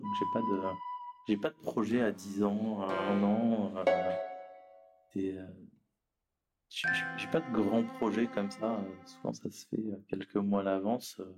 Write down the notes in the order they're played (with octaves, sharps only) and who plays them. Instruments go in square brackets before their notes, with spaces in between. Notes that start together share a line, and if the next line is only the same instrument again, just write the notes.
[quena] B5
[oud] F#2
[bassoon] E3 [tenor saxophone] F3 [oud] C4
[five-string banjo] C#5 E5 F#5
[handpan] E3 F5 F#5 [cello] C4 [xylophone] G6 A6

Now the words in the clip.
Donc j'ai pas de, j'ai pas de projet à 10 ans, à un an. Euh, euh, j'ai pas de grands projets comme ça. Euh, souvent, ça se fait quelques mois à l'avance.